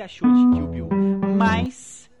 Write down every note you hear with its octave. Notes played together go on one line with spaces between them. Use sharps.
B3
E2
G3
G3
F2